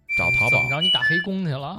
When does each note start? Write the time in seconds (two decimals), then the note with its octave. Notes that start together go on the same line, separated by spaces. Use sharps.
0.10 D7
0.81 F#7
1.01 A6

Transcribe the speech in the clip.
找淘宝怎么着？你打黑工去了？